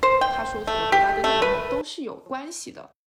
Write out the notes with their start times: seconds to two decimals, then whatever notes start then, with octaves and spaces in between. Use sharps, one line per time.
0.03 C5
0.21 G5
0.67 A3
0.92 G4
1.24 A3
1.42 B4